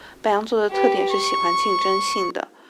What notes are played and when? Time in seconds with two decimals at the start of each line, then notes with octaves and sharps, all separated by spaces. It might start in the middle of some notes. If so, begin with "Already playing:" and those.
0.71 G4 B4
1.10 C#6